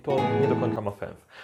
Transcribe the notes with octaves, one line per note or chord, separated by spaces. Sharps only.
F#4
A2 E3 G#3 B3 G#4
A4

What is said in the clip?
To nie do końca ma sens.